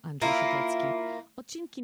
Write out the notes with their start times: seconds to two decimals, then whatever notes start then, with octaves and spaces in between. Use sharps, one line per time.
0.22 A#3 E4 F4